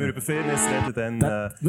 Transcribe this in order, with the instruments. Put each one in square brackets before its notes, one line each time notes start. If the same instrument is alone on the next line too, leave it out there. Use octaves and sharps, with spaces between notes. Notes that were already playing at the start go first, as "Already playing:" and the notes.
[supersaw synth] A3 D#4 F#4 G#4 A4